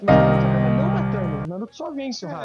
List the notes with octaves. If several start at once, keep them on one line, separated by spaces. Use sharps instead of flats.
C2 C3 D#3 D#5 F5